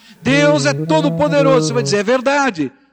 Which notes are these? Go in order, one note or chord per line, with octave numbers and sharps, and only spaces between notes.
C#3
D#3
C#3
D#3
E3
D#3
E3
E3
D#3
C#3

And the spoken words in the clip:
Deus é todo poderoso, você vai dizer, é verdade.